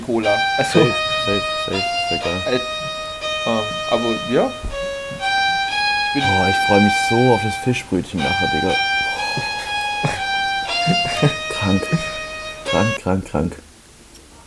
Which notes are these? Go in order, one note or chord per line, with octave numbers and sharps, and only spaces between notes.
G5
D#5
F5
D#5
D#5
C#5
G5
G#5
G5
G5
G5
G#5
G#5
G5
F5
D#5
C#5